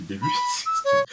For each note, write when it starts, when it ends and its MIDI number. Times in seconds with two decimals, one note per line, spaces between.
0.22 0.53 83
0.66 0.79 88
0.85 1.01 73